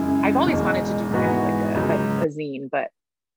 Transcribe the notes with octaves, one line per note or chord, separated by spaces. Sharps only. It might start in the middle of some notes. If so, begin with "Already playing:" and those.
Already playing: F#2 C#3 G#3 E4
E1 E2 B2 G#3
G#2 E3 B3 F#4
C#2 C#3 F#3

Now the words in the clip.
I've always wanted to do kind of like a, a, a, zine, but